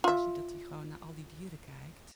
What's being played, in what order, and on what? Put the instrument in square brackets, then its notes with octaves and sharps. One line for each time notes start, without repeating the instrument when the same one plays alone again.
[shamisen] F4 E5